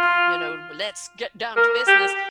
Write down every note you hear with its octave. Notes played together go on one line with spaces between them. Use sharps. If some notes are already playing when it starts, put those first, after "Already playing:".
Already playing: F4
A#4
G4